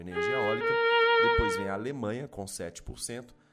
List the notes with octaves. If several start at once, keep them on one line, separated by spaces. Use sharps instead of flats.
G#4
A#4